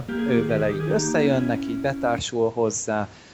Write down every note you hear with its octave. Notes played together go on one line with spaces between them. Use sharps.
A#3 G4
G#4
G4
D#3 G#4
G4
G#4
D#3 G4
G#4
A#3 D#4 G4
B3 C#4 E4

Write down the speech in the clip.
ő vele így összejönnek, így betársul hozzá,